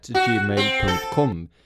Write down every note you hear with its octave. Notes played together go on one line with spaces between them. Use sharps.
F#4
C4
A4